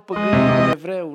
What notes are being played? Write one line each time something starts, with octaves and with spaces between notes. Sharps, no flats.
G#3 D#5
C3
C3